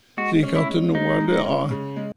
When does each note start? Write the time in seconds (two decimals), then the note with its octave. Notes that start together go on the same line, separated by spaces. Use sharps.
0.17 G#3 F#4
0.43 C#4
0.56 E4
0.69 G#3
0.94 G#3 D#4
1.20 G#3
1.45 C#4
1.71 C#3
1.96 G#3